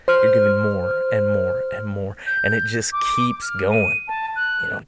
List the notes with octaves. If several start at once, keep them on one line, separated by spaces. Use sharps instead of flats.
C5 F6
G6
D6
F6
D#7
A5
F#6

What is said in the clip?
You're given more and more and more. And it just keeps going. You know, it